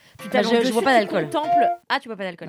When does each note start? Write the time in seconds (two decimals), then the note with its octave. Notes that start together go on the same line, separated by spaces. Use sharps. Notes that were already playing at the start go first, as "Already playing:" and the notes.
0.19 E3 C4
0.83 F4 A4 E5
1.43 F4 A#4 F5